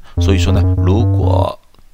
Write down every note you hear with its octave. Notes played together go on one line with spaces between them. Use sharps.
F2
F#2
F2
F#2
F#2
G2
F#2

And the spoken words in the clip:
所以说呢，如果